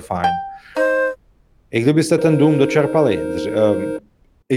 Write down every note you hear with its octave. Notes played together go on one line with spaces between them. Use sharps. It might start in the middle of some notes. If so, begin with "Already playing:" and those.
G5
D#4 C5
D#4 A#4 C5